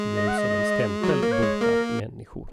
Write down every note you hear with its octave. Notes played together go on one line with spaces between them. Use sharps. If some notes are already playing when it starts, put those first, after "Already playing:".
Already playing: G#3
D#5
F#5
D#5
F#3 F#4
G#4
A#3 A#4
C#5
G#3
A#3 A#4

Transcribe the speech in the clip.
Jerusalems tempel botar människor